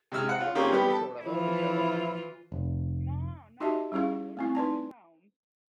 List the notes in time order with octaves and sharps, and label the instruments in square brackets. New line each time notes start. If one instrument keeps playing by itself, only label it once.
[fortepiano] C3 G#3 E6 F6
F#5
F4
A#3 C4 C#4 F4 G4 G#4
G3 B3 G4
A4
[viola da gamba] E3 F4 [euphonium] F3 [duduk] E4
[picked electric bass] F1
[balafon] D#4 F#4 G4 D#5 E5 A5
G3 C#4 E4 G#4 F5
A3 C4 E4
D#4 B4 D5 A5